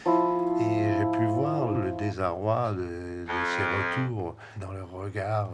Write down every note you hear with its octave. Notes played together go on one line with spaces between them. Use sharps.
F3 E4
F2